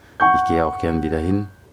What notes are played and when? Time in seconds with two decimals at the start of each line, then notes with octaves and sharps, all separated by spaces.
0.20 F#5 C#6 G6